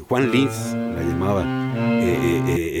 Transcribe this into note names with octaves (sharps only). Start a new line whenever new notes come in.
A2
A#2
C3
C3
A#2
C3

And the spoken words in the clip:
Juan Lins la llamaba eh,